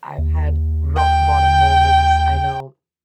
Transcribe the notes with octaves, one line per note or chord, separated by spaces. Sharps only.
D#2
G5